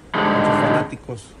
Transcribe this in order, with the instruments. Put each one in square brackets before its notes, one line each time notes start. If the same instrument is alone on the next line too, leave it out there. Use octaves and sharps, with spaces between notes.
[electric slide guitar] G#2 D3 G3 G#3